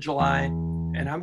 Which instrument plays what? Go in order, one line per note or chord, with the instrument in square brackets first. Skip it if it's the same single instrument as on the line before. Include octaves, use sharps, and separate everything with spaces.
[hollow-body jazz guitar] E2